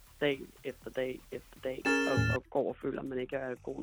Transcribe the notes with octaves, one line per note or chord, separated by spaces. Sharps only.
C#4 G#4 A#4 F6 A6 E7
D#2 A2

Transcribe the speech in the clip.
dag efter dag efter dag, og, og går og føler, at man ikke er god